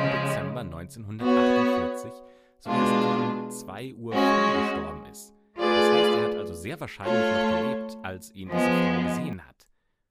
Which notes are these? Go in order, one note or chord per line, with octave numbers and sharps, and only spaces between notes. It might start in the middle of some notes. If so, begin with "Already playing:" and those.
Already playing: C#3 F3 G#3
B3 F#4 C#5
B2 G#3 D4 F4
G#3 C#4 F#4
A3 F4 G#4 B4 D5
A3 F4 A4 C#5
F3 G#3 B3